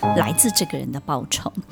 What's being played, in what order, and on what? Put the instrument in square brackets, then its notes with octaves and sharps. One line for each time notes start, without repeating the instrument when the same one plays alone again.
[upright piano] G#2 G#5